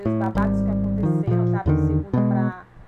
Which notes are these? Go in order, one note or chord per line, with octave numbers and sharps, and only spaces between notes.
A2
G#1 G3
D#3 F3
A#2 F3
E2 D3 D#3
B2 G#3